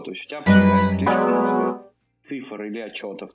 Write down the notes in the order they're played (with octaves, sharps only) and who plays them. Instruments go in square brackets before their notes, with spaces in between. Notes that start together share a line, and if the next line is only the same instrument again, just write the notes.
[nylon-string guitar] F#2 G3 D#5 [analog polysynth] B4 B6
[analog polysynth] F#3 G#3 B3 [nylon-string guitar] G4 D5